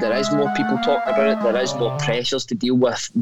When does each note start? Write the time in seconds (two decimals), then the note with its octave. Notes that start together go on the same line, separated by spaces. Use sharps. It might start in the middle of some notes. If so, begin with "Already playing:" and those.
Already playing: G#3
0.15 E5
0.45 G#3 F#5
0.60 A3
0.75 A#3 F5
0.86 B3
0.95 A#3
1.05 G#3 E5
1.20 A3
1.36 G#3 D#5
1.51 G3
1.65 C#3 D5
1.81 C3
1.96 D3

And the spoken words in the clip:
There is more people talking about it. There is more pressures to deal with.